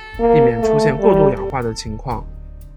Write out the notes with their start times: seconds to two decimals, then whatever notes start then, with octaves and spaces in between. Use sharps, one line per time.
0.20 A#3
0.60 A3
1.00 G3